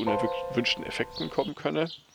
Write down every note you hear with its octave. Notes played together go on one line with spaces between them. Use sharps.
B4 C5 F5 A5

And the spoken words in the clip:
unerwünschten Effekten kommen könne.